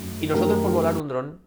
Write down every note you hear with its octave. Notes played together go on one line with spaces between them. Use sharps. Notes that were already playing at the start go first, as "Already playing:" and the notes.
Already playing: F#2 D#3 F#3 A3
F#2 D#3 F#3 A3 G4 A#4